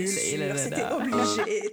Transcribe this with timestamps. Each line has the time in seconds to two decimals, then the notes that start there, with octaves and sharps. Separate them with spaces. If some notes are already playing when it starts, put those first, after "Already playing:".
0.09 C7 D7
1.12 G#2 D#6